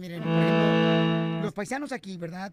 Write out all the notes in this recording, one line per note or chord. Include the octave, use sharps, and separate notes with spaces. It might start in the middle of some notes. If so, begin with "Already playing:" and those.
E3 A3